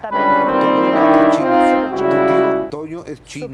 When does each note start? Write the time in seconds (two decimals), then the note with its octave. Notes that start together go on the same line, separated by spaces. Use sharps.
0.11 C#2 D3 G3 C#4 B4
0.45 A#2 D#3 G3 C4
0.92 G2 D#3 C#4 D4 E4 G4
1.40 C4 D#4 F4
1.91 C#2 C#3 G3 E4 F#4